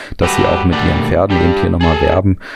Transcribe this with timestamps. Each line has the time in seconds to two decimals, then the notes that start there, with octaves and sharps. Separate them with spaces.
0.22 G3 F#4 G4 A4 B4
0.72 D2 A#2 G3 A4 D5 F#5
1.30 G3 D4 G4
1.81 G#4 A4